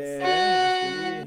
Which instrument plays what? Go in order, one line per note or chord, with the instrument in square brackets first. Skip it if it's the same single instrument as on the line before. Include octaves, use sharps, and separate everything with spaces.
[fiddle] F#4 F#5